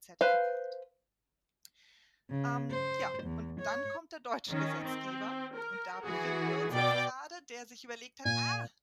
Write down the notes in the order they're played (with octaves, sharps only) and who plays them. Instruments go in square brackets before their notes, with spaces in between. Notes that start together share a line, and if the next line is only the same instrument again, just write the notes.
[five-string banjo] B4 C5 F5
[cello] C#3
C5
E2
C#5
[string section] D#3 C#4
C4
A#4
E3 F#4 G#4
B2 D5 G5 D6
[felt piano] A#2 [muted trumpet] G#5